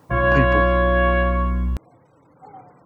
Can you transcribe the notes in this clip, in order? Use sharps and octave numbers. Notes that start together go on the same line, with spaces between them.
B1 F4 C#5